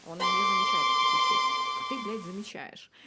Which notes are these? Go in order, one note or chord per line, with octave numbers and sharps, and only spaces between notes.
C6 D6